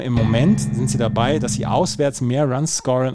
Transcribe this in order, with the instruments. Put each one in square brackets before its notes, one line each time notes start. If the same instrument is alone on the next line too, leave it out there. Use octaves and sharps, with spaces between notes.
[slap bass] D#1 C#2 C#3 G#3